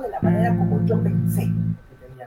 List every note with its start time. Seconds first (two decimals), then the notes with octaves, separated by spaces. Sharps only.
0.23 A1 F3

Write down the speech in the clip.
de la manera como yo pensé que tenía